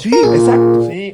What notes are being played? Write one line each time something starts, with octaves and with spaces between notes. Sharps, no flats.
A#4
A#2 G#4